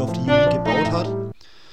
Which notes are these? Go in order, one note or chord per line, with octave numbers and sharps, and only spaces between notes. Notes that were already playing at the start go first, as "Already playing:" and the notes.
Already playing: A2
F3
A#1 D4
F3
A3 D#4
A2
G3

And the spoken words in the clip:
auf die Jugend gebaut hat.